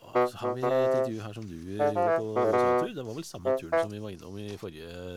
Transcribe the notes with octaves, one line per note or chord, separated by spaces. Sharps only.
B2
B2
B2
C3
D3
F3
E3
B2
A2
B2
C3
E3